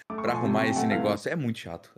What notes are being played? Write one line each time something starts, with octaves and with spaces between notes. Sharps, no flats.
A3 D6
C#6
F3 C6
G#5
C3
C3
G5
A3 F#5
E3 F5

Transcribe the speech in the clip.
para arrumar esse negócio é muito chato.